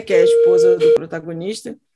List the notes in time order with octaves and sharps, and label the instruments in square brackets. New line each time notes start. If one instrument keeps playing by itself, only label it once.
[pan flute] A#4
A#4